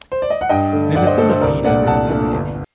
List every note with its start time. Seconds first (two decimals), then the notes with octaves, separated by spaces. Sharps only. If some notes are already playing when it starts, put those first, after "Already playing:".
0.12 C5
0.22 D5
0.30 D#5
0.41 F#5
0.49 G2 D#5 G5
0.73 D3 A3
0.95 G2 D5 F#5
1.07 C5 D#5
1.18 D3 A3 A4 C5
1.29 A4 C5
1.41 C2 A#4 D5
1.64 A#2 A3 D4 D5 F#5
1.87 C2 F#5 A5
2.10 A#2 A3 D4
2.32 G1